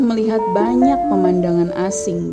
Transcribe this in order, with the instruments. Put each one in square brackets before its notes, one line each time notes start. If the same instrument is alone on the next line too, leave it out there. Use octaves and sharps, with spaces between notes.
[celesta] A4
A#5
F4
F5
D4
E5
F4
D5
A4